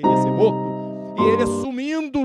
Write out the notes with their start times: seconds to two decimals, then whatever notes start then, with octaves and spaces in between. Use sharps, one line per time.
0.03 C3 G3 C4 D#4 A#5
1.18 G2 G3 A#3 C6